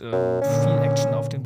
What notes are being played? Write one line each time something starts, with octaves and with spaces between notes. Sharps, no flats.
F#2
A#2 D3 C#4